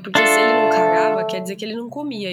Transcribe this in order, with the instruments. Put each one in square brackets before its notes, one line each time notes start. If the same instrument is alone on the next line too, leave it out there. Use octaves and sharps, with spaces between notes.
[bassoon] A3 [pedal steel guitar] D4 F4 A4